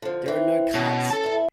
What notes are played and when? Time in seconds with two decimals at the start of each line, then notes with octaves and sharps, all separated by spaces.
0.02 D3 F3
0.26 E3 C4
0.75 B2 C#4
1.10 A4 A5
1.23 E2 E4